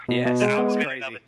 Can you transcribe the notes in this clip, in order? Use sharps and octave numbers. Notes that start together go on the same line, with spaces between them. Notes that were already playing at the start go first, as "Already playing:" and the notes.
B2
B2
G#3
B3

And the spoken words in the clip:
Yes, the that album was in and of crazy.